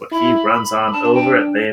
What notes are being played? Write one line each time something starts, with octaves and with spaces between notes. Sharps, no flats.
E4 B5
D4 A5
G5